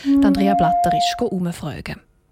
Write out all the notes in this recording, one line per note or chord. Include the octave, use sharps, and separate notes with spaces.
C#4
F5